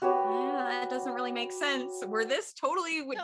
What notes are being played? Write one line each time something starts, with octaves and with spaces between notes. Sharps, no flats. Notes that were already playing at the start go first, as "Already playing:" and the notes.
F#4 G4 B4 C#5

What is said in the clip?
that doesn't really make sense. Where this totally no.